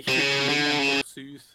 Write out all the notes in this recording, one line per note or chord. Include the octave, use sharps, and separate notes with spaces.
C3
C#3
D3
C#3